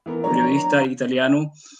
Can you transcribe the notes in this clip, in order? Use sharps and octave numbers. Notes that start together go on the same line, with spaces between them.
E3 B3 A#4
F3 D4 C#5 A#5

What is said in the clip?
periodista italiano,